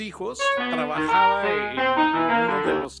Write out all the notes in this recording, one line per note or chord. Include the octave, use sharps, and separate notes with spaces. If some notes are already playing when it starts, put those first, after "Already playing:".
C#5
B3
D#3
A#4
G#3
C4
D#4
E3
A#3
D3
D#2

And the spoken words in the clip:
hijos trabajaba en, uno de los